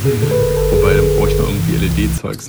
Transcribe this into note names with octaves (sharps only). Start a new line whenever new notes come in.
F2 G#4
D3 A4
B4
G1 A#4
G1 A4
F2 G#4
D3
G1
G1
C3
E3
C2
C2